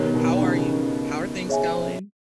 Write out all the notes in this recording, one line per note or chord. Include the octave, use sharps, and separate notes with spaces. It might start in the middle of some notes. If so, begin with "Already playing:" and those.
Already playing: B2 D#3 G4 A#4 C#5
B2 D#3
D#3
C#3
G#4 C#5 E5 G#5